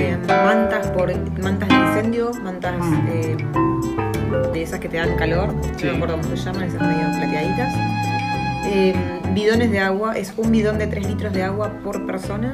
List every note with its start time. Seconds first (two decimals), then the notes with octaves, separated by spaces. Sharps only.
0.28 G3 E4 F#5
1.70 G#3 C4 D#4
2.91 A#2 D#4
3.56 E4 F#4 A#5
3.98 G#2 A4 G5 A#5
4.30 G#4 A4 C5
5.03 C#2 D#3 A4 A5 B6
6.80 F3 D4 G#5 F#6